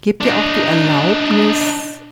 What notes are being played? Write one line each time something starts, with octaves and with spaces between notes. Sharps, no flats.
D4 D#4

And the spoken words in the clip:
Gib dir auch die Erlaubnis,